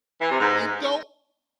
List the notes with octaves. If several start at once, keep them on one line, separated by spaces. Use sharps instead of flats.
E3
C3
G#2